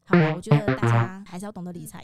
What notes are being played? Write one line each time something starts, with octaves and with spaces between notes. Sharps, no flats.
F3
D#3
D3
C3
A#2